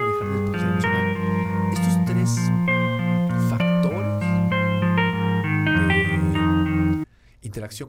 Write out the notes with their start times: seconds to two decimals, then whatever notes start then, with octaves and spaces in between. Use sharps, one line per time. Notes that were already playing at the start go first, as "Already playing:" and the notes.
Already playing: G#4
0.22 G2
0.54 F3
0.84 G2 A#4
1.15 F3
1.45 G2
1.76 F3
2.07 A#2
2.37 F3
2.68 A#2 C5
2.99 F3
3.29 A#2
3.60 F3 D5
3.91 G#2
4.21 F3
4.51 G#2 C5
4.82 F3
4.98 A#4
5.13 G#2
5.44 D#3
5.67 D#4
5.74 F2
5.90 G4
6.04 D#3
6.35 F2 D#4
6.66 D#3